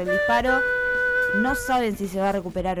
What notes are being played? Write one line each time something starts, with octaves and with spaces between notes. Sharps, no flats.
D5
B4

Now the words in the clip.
el disparo. No saben si se va a recuperar